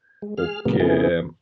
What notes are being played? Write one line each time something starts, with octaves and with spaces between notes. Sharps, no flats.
G#3
G#4 F6
A#2 C#3 F#3 G#3 A#3 B3
C#3 B3 E4 G#4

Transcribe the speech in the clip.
Och eh,